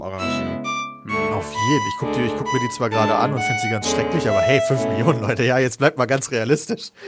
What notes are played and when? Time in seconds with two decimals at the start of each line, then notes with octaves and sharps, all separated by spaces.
0.19 C#3 G#3 B3 E4 E6
0.64 D6
1.10 D2 D3 A3 C#6
1.55 B5
2.01 D2 D3 G#3 D4
2.46 B5
2.92 A2 G#3 D4 A5
3.37 F#5
3.83 E2 D3 G#3 C#4
4.28 E5
4.74 B2 A3 C#4 E4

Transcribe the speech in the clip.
arrangieren. Auf jeden. Ich gucke guck mir die zwar gerade an und finde sie ganz schrecklich, aber hey, 5 Millionen Leute, ja, jetzt bleibt mal ganz realistisch.